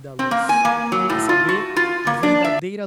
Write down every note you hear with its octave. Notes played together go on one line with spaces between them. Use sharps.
C4
A#3
G#5
A#3
F#3
A2
F4
F#4
F4
A#3
D4
E5